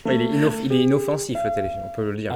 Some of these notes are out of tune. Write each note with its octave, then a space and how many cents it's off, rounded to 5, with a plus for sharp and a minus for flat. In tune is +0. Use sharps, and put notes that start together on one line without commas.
A3 +30
G4 +45
F5 -45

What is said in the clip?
Ouais, il, est inoff- il est inoffensif, le téléfilm, on peut le dire.